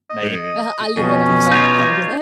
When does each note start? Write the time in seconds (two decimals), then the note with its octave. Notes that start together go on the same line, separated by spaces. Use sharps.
0.11 D#5
0.97 F2 B2 C#4
1.52 D#4 F4 C#5 D5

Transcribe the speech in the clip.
Nej. Øh, Jeg havde aldrig hørt om det, det- før. Ej, okay.